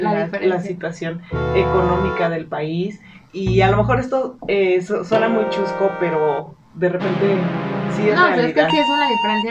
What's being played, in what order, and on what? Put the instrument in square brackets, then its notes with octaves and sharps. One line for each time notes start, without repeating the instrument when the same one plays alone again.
[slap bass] D#2 B2 [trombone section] E3 B4 [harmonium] F#4 A4 F5
[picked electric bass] A#1
[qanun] F3 G3 [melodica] D#4 G4 A#4
[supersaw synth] C#3 E3 F3 G3 G#3
[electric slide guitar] A#5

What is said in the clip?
la, la diferencia. situación económica del país. Y a lo mejor esto eh, su- suena muy chusco, pero de repente sí es no, o sea, es realidad. que sí es una diferencia